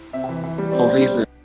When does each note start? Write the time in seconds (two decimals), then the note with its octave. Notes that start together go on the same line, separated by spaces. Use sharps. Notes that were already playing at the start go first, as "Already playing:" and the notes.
0.13 C3 E5
0.29 E3
0.44 E3
0.58 G3
0.72 C4 D5
0.87 C4
1.01 G3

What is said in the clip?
Talvez é,